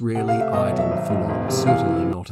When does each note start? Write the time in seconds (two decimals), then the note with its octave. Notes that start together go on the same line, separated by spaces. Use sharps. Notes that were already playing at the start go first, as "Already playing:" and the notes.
0.15 C3 F#5
0.28 F5
0.34 A3
0.40 E5
0.53 B2 D#5
0.65 E5
0.72 F#3
0.78 E5
0.91 G#1
1.10 G#2
1.29 E1
1.48 C3
1.67 E2 F5
1.86 E3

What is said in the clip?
rarely idle for long, certainly not